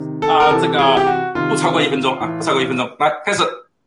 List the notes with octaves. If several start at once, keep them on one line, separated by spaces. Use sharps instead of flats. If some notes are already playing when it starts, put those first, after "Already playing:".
Already playing: C3 D#3
A4
A#4
C3 E3 A4
G#4
G4
F#4
C3 D#3 F4
A2 E3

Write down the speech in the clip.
啊、这个不超过一分钟啊，不超过一分钟，来开始。